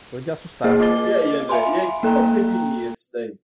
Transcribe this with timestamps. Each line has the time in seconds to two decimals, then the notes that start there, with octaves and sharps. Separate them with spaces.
0.64 A#3 G#4 C5 D#5
0.80 F4 D#5 D6 A6 G7
1.49 E5 F5 G#5 B5 C6
2.03 A#3 A4 G5 A#5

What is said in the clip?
Foi de assustar. E aí, André? E, aí, e pra prevenir esse daí?